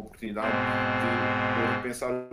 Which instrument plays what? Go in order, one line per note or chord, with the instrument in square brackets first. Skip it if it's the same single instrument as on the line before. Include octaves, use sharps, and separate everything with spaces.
[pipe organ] G#2 B2 C4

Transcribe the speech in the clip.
oportunidade de repensar